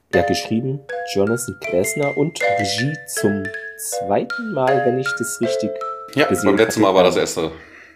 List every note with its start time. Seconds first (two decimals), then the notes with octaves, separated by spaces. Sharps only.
0.13 G#4 D5 F5 A6
0.89 B4 F5 G#6
1.27 F6
1.64 A4 E5 D7
1.84 C7
2.03 C7
2.41 B4 D5 F5 C7
2.59 B6
2.78 A6
3.17 A4 E5 G#6
3.45 A6
3.54 G#6
3.92 B4 D5 F5
4.30 F6
4.67 G#4 D5 F5 G#6
5.06 F6
5.43 A4 C5 E5
5.81 E6
6.19 G#4 C5 F5 E6
6.38 F6
6.58 G#6